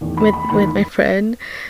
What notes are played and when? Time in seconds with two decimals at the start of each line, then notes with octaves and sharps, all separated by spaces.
0.01 E2 D#3
0.17 B5
0.33 B5
0.49 E2 D#3 B5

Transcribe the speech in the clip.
with with my friend.